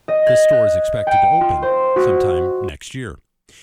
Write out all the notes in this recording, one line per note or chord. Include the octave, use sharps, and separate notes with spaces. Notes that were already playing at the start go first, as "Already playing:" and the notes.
D#5
G#6
F#6
G5
F4
C5
F#4